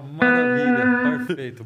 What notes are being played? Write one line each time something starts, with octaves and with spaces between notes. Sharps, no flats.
B3